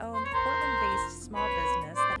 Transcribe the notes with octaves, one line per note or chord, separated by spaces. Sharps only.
C5
C#5
A#4 C5
B4 C#5
C5 D5